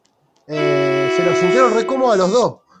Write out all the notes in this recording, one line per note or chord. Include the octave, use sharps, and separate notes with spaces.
E4 F#4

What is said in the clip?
Eh, se lo sintieron re cómodos a los dos.